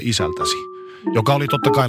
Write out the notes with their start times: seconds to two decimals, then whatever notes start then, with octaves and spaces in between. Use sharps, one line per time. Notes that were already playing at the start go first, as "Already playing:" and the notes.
0.20 F#4
0.41 D6
1.07 E4
1.48 E6
1.63 D4 G#4 A5